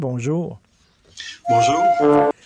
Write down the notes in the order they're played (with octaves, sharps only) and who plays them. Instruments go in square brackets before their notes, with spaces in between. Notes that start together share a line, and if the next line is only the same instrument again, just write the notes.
[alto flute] F5
[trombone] D3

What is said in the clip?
Bonjour. Bonjour.